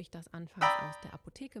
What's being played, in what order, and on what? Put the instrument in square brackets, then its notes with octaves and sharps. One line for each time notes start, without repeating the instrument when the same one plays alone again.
[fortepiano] D5 G5 A#5 B5 D#6 E6